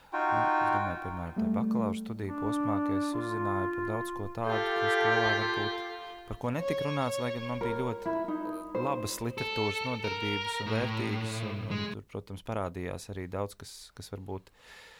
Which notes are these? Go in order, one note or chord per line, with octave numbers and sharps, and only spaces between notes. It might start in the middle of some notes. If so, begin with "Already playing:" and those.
D#4 F4 F#4 G5
G3 A3
D4
F4
F4 G4 A4 G6
C#5
A#4
E4
D#4
C5
A4
A#4
A2
G#3